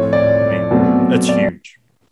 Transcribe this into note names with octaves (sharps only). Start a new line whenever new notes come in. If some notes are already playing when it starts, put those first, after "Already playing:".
Already playing: A2 F3 A3 C4 C#5
D5
B2 F#3 A3 C4
D5